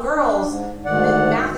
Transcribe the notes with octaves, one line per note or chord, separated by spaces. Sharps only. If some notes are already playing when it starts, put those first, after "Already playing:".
D4
G#2
D2 G#2 D#3 D5 F#5